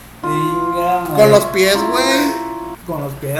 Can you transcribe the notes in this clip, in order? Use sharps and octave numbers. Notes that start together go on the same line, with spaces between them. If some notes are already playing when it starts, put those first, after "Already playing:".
F4
C#5 E5
E4 F4 A#5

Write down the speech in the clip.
Venga, Con los pies, güey. Con los pies.